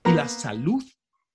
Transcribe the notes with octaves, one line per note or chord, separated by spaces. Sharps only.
A#3 B3 B4 A#5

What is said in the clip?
Y la salud